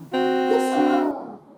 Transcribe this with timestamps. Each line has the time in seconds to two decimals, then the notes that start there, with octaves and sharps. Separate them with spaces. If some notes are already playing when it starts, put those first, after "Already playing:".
0.13 C4 F#4
0.74 D4 F#4